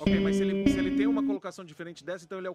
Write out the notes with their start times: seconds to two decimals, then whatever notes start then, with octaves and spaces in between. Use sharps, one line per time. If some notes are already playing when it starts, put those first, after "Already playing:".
0.06 G3
0.66 C#4